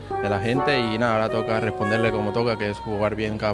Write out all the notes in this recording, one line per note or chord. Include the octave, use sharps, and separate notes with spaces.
G4
F#4 A4 D5
F#4 D#5
C#5